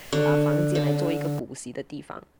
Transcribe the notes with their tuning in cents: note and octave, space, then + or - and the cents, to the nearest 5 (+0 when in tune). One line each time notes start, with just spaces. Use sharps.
D3 +10
D3 -20